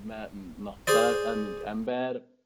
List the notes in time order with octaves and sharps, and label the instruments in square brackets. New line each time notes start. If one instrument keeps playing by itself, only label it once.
[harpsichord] G#4 C5 D5